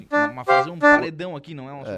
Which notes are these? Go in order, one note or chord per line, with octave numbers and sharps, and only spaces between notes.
D4
G4 C5 F5
D4